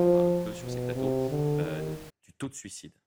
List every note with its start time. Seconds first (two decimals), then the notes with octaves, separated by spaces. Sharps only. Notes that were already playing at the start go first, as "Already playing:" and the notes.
Already playing: F3
0.60 B2
0.95 C3
1.30 D3
1.63 D#3